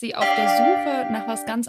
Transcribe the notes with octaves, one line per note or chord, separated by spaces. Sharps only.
D4 G4 D5 F5